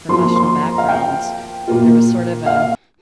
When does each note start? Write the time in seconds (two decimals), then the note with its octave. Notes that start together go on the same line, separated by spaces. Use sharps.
0.09 F3 A#3 F4 C6
0.36 C6
0.62 A#5
0.78 F5
0.88 G5
1.67 A#2 A#3 F4
2.46 F5